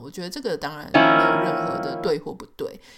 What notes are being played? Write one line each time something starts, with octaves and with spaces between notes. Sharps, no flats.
D#3 F3 A#3 C#4 E4